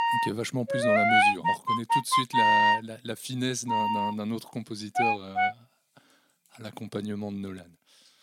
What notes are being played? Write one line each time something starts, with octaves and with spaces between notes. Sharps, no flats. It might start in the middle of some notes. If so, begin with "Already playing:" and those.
Already playing: A#5
C#5
D#5
F5
F#5
G#5
A#5
C6
A#5
C6
A#5
A#5
F#5
G#5
F#5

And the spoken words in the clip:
Et qui est vachement plus dans la mesure. On reconnaît tout de suite la, finesse d'un autre compositeur euh, à l'accompagnement de Nolan.